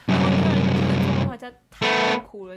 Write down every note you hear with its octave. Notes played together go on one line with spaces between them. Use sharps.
C2 F#2
A3 B3